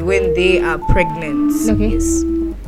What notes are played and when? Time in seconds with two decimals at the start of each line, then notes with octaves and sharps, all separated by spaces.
0.08 A#4
0.38 F4
0.82 A5
1.28 D4
1.50 D#4
1.90 E4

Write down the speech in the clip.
when they are pregnant. Okay. Yes.